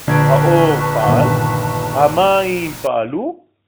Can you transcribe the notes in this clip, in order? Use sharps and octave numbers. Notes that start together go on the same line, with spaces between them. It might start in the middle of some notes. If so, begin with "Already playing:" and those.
A#1 D3 B4 A5 C#6 G#6 D7
G1 A#2 D#3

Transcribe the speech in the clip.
האור פעל, המים פעלו,